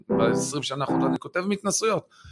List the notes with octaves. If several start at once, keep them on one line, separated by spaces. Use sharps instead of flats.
E2 C3 G3 B3
C2 C3 E3